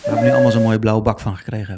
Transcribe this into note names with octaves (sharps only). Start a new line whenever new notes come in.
D5
D4
F5
C#5